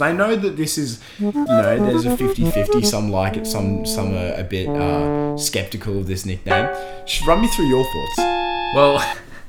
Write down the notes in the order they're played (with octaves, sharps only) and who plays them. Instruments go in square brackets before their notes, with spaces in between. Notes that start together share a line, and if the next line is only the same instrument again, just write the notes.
[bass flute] G#3
D4
E5
D5
G#3
E4
B3
G4
E3
D#5
G#4
G#3
[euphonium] A3
D3
[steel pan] G4 C#5 F#5
[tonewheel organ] A#5
[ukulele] F4 [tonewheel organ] G#5 A5